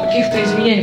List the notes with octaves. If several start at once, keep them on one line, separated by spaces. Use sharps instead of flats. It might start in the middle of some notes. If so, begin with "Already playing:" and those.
Already playing: B2 F#3 E5
D#3 G#3 B3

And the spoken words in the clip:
каких-то изменений,